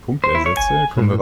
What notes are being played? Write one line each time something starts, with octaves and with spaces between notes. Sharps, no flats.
C5
E4
C#5
G#5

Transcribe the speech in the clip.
Punkt ersetze, kommen wir Mhm.